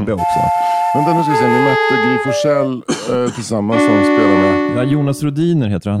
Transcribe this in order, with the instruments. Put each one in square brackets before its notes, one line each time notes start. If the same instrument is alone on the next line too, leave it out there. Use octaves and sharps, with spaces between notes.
[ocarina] F5 [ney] A5
[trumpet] G#4 [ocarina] A4
[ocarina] D5
[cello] D4 F#4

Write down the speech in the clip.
gjorde också. Vänta nu ska vi se, ni mötte Gry Forssell eh, tillsammans som spelar med. Ja, Jonas Rodiner heter han.